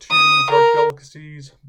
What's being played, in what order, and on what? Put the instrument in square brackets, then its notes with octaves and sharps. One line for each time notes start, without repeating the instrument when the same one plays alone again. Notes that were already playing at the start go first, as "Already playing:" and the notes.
[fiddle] D#6
A#4